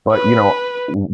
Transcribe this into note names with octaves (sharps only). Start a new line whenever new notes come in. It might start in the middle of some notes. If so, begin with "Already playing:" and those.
B4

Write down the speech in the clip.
But, you know,